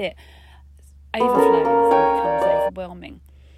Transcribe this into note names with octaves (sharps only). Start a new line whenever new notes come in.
B3
C#4 A4 A#4
A#3
C#5 G5 G#5
D5
D5 D#5